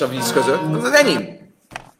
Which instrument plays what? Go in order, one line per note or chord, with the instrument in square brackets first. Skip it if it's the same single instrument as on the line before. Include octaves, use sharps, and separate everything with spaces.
[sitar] F#3 [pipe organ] A#3
[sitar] F3
F#3
[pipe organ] D#3
[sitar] F3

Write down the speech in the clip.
a víz között, az az enyém.